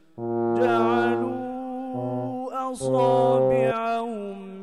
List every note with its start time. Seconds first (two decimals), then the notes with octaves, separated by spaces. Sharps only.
0.19 A#2
1.94 B2
2.82 C3